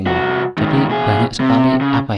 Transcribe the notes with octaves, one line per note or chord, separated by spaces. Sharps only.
C2 F#4
G2 D#3
B2 G#4
C3
C#3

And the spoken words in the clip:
mau jadi banyak sekali apa